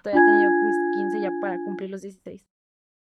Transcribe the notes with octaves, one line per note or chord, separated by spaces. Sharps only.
D4 F4 G#5 G#6